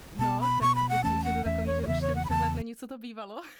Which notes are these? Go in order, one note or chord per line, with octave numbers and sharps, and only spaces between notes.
B2 B3 A5
B5
B2 B3 C#6
B5
F#5
E2 E3 A3 C#4 A5
F#5
E2 E3 A3 C#4 E5
C#5
C#5
E2 C#3 E3 B3 E5
C#5
F#5
B5
E2 C#3 E3 B3 A5